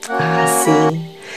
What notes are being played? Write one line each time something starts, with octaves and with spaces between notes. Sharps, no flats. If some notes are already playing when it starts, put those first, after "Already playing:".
A#3 C#4 F#4 F#5
A#5
A#3 C#4 F#4 B5